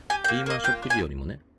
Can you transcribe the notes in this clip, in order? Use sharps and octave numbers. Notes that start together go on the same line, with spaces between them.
G4 G#5
G5
A#3
A#3 D#5
F4 G5
D4
G#5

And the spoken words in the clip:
リーマンショック時よりもね、